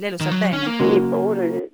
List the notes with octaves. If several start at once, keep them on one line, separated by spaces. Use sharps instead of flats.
D#3
F#3
C#4
A#3
C#3 F#3 G#3 A#3 F#4 A#4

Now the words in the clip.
lei lo sa bene? Sì, paure